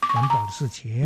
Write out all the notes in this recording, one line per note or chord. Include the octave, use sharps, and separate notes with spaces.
D6
C#6
G#5
D6
A#5